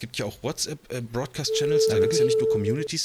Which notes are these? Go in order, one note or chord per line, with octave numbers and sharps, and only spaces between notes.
A4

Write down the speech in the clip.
gibt ja auch WhatsApp äh, Broadcast Channels, da gibt es ja nicht nur Communities,